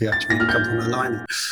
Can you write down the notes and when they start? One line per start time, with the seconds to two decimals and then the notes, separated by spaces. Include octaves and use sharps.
0.12 A6
0.30 A#2 A#6
0.40 F6
0.49 G6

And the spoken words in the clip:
reaktivieren, die kamen von alleine.